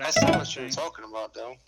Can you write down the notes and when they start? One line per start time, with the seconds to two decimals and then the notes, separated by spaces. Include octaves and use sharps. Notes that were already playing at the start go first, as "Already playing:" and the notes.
0.16 E5
0.22 C#4
0.28 E4
0.33 F#5